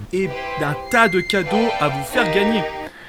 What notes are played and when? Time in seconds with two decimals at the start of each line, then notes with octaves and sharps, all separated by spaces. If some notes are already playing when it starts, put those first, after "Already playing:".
0.25 E4 G4 B4 C5
0.84 C7
1.46 A4 B4 D5 E5 F5 G5
2.10 A#3 D#4 G4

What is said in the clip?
et un tas de cadeaux à vous faire gagner.